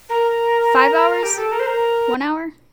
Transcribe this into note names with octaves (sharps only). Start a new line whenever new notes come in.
A#4
G4
A4
A#4
C5
A#4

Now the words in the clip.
five hours, one hour,